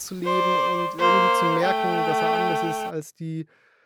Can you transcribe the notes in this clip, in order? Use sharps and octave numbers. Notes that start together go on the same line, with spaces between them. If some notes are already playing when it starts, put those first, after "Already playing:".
C5 D5
A#3 C5
A3 G5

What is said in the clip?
zu leben und irgendwie zu merken, dass er anders ist als die